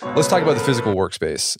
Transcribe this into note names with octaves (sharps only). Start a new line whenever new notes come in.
C#2 B2 F#3 B3 C#5
B4
A#4
A4
A#4
B4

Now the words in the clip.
Let's talk about the physical workspace.